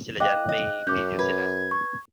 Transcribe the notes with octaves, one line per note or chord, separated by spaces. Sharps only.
D#5 F5 G5 D6 F#6
D#5
F#2 C#4 D6 G6
B4 G#6
C#6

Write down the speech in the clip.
sila diyan? May video sila.